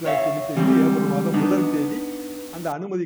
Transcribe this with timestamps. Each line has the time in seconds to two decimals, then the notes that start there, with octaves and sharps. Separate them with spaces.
0.06 C#5 E5 F5
0.56 E3 G3 G#3 A#3 C4
1.34 B3 D4 D#4